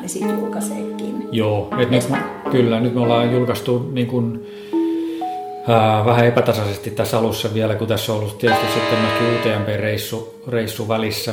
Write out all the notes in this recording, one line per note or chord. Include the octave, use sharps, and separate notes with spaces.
G#3 A4
F#2 B2 F#3 G#3
D2 G2 C#3 B3 G#4
C#2 D3 G#4
F#3
G1 C5 E5
E4
F#5
E4 G#4 C5 D5 D#5 G5 G6